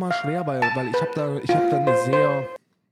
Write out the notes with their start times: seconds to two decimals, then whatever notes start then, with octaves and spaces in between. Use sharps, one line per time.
0.11 F5
0.62 A5
0.94 B4
1.49 F4
1.87 C5
2.13 C5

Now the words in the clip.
mal schwer, weil, weil ich habe da, ich habe da eine sehr,